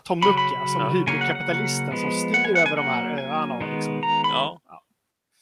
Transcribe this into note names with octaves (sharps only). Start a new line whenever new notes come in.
C#3 F#3 A#3 C#4 B5
B5
B5
C#3 F#3 A#3 C#4 G#5
F#5
F#5
F3 G#3 B3
F#5
G#5
F#5
G#5
F#3 A#3 C#4 F#5
G#5
D#3 G#3 B3
A#5
B5